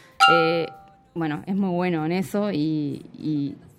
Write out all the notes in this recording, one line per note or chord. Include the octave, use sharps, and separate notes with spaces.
G5 E6 F6 F7